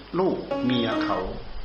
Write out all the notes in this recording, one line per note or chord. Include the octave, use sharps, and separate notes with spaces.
C#4
D#4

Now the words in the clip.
ลูกเมียเขา